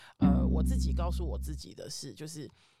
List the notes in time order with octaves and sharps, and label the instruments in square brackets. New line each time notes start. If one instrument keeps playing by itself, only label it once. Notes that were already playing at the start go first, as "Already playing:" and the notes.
[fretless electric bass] C2 F#3 B3 C#4